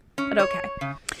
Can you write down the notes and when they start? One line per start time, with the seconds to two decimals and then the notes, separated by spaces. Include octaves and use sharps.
0.18 C#4
0.39 C#5
0.81 C#3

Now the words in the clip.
but okay.